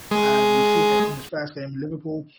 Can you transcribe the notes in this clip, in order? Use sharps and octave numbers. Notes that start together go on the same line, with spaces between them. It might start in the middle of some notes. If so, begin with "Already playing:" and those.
G#3